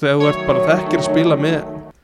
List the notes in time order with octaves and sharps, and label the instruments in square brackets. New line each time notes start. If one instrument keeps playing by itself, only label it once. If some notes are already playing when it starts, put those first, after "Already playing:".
[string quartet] D#3 F#3 A3 [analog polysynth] C#5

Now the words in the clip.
Þegar þú ert bara þekkir að spila með